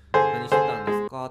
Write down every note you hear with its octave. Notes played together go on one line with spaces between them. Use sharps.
D3 G#4 C5
D3 G#4 C5
G#3